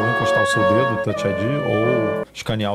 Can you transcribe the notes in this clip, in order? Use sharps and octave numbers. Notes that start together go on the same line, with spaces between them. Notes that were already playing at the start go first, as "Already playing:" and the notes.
Already playing: A2 F#3 A#3 C#5
A2 F#3 A#3
D#5
A2 E3 G#3 D5
A2 E3 G#3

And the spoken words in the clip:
ou encostar o seu dedo, Touch ID, ou escanear